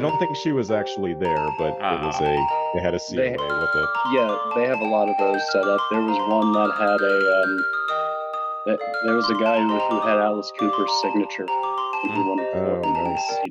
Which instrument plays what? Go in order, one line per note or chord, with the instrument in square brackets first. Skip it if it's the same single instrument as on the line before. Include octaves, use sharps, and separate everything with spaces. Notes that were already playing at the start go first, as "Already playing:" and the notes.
Already playing: [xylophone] G4 A#4 D5
A#5
G4 C5 G5
A#5
A5
A5
G4 C5 F5 A5
A5
G5
A5
A#5
A#4 D#5 G5 A#5
A4 D5 G5 C6
F6
F6
F6
D6
A#5
C6
C6
A4 D5 F5 D6
A5
A5
G5
G5
A#4 D#5 G5 A5
G6
F6
D6
C6
A5
C5 F5 A#5
C6
A#5
D6
D#6
F6
D#6
F6
G4 A#4 D5 G6
F6
F6
F6
G6
F6
D#6
A#4 D#5 G5 D#6
D#6
A4 D5 F5
F6
D6
C6
C6
A5
A#5
G4 C5 D#5 G5 C6
A#5
D6
D#6
G4 D5 F5 D6
C6
A#5
A5
G4 C5 G5 A#5
D6
C6
A5
A5
A#5
G4 C5 D#5
A#5
A5
G5
A5
A#4 D5 G5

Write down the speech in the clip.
don't think she was actually there, but it was Ah. a. They had a They- with it. Yeah, they have a lot of those set up. There was one that had a um, that there was a guy who who had Alice Cooper's signature, and he wanted Oh, four hundred and nice. fifty